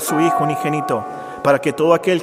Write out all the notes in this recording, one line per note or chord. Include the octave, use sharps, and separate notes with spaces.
C#4 F#4 D5 F5